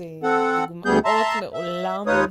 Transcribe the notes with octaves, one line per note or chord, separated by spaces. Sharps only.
C4 A4 F#5
D2 G3 B3 G#4 G6
E5 A5 A#5 C6
E5
D#2 D#4 F4 B4 C#5 D#6